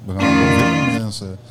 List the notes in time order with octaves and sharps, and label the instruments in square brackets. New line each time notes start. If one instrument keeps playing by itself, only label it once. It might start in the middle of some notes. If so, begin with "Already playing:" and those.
[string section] F2 D#3 D5 [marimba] A3 C#4 [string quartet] F4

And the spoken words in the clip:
We gaan gewoon verder met ons eh,